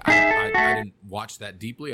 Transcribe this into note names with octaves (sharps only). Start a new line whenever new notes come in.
D#4 G#4 E5
A4
A3 F#4